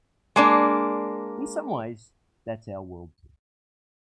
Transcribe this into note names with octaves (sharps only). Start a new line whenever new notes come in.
G#3 A#3 D4